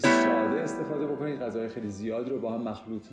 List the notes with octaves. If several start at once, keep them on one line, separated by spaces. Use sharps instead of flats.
G3 A3 B3 E4 C#5